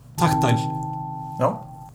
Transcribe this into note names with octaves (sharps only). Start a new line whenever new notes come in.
C3 D#3 G5 A5